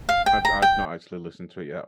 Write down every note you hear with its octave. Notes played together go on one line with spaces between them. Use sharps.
F5
G5
A#5
G5